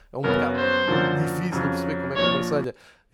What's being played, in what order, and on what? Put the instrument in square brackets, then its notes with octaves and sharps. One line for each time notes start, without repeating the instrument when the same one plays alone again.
[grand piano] F#2 C#3 F#3 B3 [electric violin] A#4
[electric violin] C5
[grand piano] F#2 D3 F3 A#3
F2 C#3 F#3
[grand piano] A#1 A#2 F3 [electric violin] C#5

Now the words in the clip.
É um bocado difícil perceber como é que o Marselha